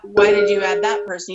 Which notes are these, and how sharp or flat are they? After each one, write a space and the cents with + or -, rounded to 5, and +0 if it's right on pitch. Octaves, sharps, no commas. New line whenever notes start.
G#4 -5